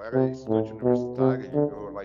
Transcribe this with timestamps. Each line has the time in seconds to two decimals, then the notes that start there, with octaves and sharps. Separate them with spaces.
0.14 C3
0.49 A2
0.84 B2
1.19 C3
1.54 D3